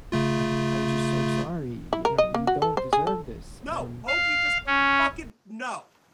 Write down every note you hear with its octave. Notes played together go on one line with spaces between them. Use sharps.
C#3 A3 F4
E4
A#4
D#5
A#3
F#4
A4
C5
G#4
A4
F5
C#4